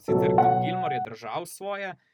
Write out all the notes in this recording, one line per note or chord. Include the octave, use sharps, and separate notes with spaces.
C#2 B2 F#3 A4
B2 F#3 F#5